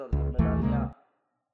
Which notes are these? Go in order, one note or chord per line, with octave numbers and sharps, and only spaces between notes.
C#2
A#1 D#2 E3 A3
C#2 C3 G#3 A#3